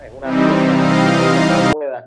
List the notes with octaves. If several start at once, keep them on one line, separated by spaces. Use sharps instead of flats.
C3 E3 G3 C4 D#4
D#5 F5
D#5 F5